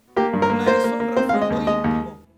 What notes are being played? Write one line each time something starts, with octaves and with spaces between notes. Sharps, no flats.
A#3 G4
G2
A#4
A#3
A#3 C5
A#3
A#3
C4 C5
F5
G#3
D#5
D#2
G#3 D#5
D#2